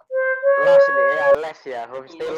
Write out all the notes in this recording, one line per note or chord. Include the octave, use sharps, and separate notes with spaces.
C5
C#5
C#5